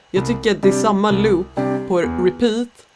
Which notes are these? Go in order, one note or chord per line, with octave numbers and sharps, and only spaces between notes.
C2
C3 G3 D4 G4
C2
C3 G3 D4 G4
E2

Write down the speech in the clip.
Jag tycker att det är samma loop på repeat